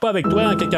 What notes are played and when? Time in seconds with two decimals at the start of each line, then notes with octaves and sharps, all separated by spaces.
0.24 F2 E3 G#3 E6
0.46 E6
0.59 E6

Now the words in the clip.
pas avec toi. En quelque